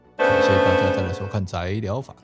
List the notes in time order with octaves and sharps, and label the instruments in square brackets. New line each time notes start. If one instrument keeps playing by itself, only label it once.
[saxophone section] C#3 A3 B3 D4 B4 C5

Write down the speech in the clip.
感谢大家再来收看宅聊法。